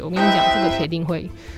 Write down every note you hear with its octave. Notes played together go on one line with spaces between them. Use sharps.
C4 D#4 E4 G4 B4 E5 G5